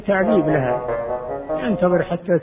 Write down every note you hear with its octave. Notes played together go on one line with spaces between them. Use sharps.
F3
D#3
C#3
B2
A#2
B2
C#3
D#3
F3
F#3